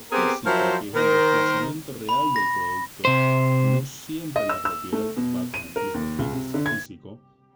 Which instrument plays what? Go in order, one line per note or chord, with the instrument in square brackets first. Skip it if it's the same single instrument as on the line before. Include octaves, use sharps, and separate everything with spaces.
[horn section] B3 C4 G4 G#4 A#4 C5
F3 F#3 E4 A#4 C5
D#3 A#4 C5
[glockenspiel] B5
A#6
[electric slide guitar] C3 C5
[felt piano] D#5
E6
E6
A3
B2
D#7
A#4
D#2
C#2
C3
D3
G#6